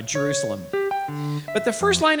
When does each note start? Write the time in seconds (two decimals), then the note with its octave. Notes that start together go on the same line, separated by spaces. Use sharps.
0.15 C#5
0.73 G4
0.91 G5
1.08 D3
1.48 E5
1.81 F2